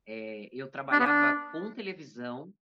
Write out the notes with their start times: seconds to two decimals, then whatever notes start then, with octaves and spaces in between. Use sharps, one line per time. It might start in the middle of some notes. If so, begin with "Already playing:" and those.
0.92 D4
0.99 B3
1.06 D4